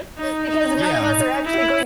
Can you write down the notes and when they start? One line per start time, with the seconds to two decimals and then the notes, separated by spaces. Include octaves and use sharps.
0.18 D#4
0.49 D#4
0.81 D#4
1.45 E4